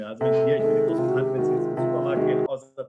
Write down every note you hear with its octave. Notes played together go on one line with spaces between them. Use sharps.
C3 A4
D#3 G#3 A4
E4
C3 F4
F#4
G4
D#3 G#3 F#4
F4
C3 F4
D#3 G#3 F#4